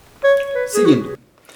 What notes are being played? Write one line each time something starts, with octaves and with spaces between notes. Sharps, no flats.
C#5
B4
G#4
F#4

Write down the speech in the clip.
Seguindo.